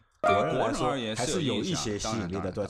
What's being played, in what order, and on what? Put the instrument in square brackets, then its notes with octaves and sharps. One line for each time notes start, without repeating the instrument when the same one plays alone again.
[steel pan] D#5 F5 D6